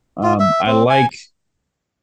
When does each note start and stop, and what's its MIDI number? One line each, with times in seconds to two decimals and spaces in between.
0.23 0.34 65
0.40 0.61 76
0.66 0.83 60
0.90 1.06 80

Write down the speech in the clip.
Um, I like